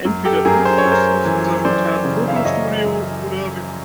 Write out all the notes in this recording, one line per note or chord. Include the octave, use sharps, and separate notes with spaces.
F#2
G4 A4
F#2 G#4 A#4
C5
C#5
F#2
A#4 C5
E3
F#2 C5 D5
C#3
F5
E5
F#2 C#5 D#5
F#2